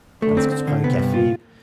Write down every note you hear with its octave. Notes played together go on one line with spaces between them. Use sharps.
D3 A3
C4
C4
D3
C3 B3
G2
F4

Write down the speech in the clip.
Tandis que tu prends un café